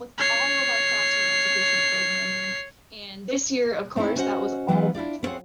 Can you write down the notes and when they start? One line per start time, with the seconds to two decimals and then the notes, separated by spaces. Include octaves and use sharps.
0.18 C#5 C7
3.96 A3 C4 C#4 D#4 E4
4.15 B3 C#4 F#4 C5 D#5 F#5
4.68 E3 F#3 G#3 B3 D#4 F4
4.95 D4 E4 F4 D5
5.23 B3 C4 F4 G#4 C#5 F#5